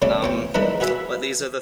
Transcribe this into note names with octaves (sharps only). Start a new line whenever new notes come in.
C#3 A3 C#4 D4 D5
E2 C#5 G5
E3 G#3 D4 D#4 A#4 B4
F#4 G#4 B4 E5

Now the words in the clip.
Um, but these are the